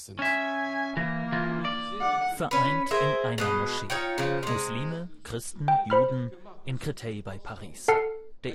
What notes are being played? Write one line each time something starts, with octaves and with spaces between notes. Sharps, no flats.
C#4 E5 G#5
E3 A#3
E3 F4
D5
F#5
C#4 B4
G#4 A#4 C5 E5
B2 G#3 D#5
D#4 F4 C#5 G5
C#3 F3
C3 G#3
G5
C5 B5 F6
A4 F#5 A5 F6 C7 C#7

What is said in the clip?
sind. Vereint in einer Moschee. Muslime, Christen, Juden in Créteil bei Paris. Der